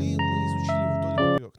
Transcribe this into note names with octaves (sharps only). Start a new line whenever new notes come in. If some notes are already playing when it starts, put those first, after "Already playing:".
Already playing: F#2 C#3 E3 G#3 C#4
A#5
E5
C#3 F3 D5